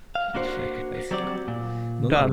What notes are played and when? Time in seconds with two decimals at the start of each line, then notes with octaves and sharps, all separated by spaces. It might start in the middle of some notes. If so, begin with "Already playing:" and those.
0.15 F5
0.35 A#3 D4 F#4 C5
1.11 F#3 G3 C4 F#4 D5
1.48 A#2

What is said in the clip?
Вообще. Ну да, ладно.